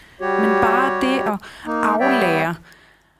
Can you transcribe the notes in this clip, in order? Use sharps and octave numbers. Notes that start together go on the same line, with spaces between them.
G3 F#4 G4 C#5
A#3 D#4
G3 B3 C#5 D5 E5 G5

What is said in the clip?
Men bare det at aflære øh,